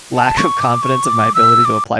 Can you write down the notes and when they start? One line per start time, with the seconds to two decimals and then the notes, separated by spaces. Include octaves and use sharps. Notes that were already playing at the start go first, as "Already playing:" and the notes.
0.15 A5
0.37 C#6
0.60 D6
0.82 C#6
1.05 D6
1.35 E6
1.65 D6